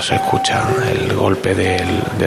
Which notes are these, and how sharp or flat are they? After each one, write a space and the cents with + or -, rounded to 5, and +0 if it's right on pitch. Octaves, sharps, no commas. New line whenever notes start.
G5 -25
G4 -40
F#5 +35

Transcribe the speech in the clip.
se escucha el golpe del, de